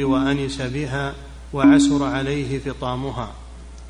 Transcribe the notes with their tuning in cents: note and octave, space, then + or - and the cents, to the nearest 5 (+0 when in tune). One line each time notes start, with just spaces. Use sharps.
C#4 -15
C#4 +35